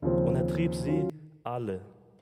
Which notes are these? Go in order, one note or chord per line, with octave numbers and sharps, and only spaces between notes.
D#2 C#3 F3 C4
F#3 C#4 F4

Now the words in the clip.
und er trieb sie alle